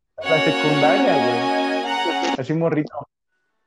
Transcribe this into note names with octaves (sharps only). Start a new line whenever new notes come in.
A#3 C#4 F#4 C#5 F#5
D#5 G#5
C#4 G#4 F#5 A#5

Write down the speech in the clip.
en la secundaria, güey. Así morrito.